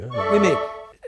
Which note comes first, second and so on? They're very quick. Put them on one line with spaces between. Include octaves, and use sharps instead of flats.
C#6 D5 A4 E5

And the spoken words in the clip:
Hein. Oui, mais